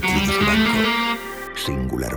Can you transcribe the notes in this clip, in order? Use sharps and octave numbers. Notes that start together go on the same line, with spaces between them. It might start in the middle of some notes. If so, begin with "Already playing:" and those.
F#3
G3
G3
G#3
A3
A#3
A3
A#3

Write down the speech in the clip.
tiene su banco. Singular